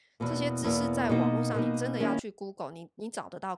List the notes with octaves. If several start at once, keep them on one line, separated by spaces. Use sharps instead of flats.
E2 B2 A#3
E2 B2 A#3
B2 A#3 D#4
B2 A#3 D#4
D#3 A#3 C#4 E4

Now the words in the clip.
这些知识在网络上，你真的要去 Google，你你找得到。